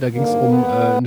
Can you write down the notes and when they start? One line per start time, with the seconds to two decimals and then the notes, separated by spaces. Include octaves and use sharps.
0.12 G#1 G2 D3 A#3
0.49 B3